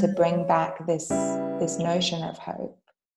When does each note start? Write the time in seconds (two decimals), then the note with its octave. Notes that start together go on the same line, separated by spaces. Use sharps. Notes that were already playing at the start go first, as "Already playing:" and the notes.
0.13 C#5
1.10 C#3 G3 E4 B4